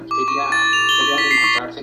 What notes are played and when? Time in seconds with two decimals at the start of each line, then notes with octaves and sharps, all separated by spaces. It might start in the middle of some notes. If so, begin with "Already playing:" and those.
0.11 D6
0.28 C#6
0.52 A6
0.73 F7
0.89 G7
1.01 C#6
1.18 B6
1.31 C7
1.44 C#6